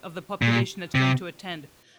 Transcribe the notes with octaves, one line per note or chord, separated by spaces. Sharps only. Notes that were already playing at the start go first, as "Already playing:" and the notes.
A#2
C3